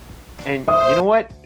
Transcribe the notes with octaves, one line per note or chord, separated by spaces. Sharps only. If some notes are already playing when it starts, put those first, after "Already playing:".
C5 E5 D#6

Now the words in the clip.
And you know what?